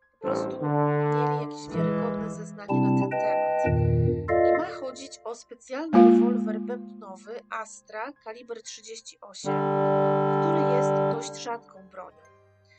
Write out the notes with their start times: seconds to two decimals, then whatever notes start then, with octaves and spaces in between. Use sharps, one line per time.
0.23 A1 G2 A4 C5
0.62 D3
1.71 E3 G#3
2.70 C3 G3 C4 D4 E4 A5
3.12 B4 D#5 G5 A5
3.66 E2 G2 A#2 D#3
4.29 F4 A4 D5 D#5 F5
5.93 G#3 A#3 F4 F5
9.45 D3 G3